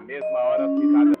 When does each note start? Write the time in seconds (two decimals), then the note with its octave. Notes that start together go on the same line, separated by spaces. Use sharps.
0.21 D#5
0.58 C#4
0.77 D4